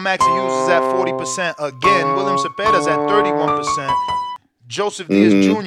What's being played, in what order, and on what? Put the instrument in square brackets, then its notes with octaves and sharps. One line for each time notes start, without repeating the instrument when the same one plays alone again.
[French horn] C3 [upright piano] C6
[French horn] C#3 [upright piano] C#6
[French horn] D3 [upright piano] C#6
[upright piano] D6
C#6
B5
B5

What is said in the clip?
Maxie Hughes is at forty percent again. William Zepeda's at thirty-one percent. Joseph Diaz Mhm.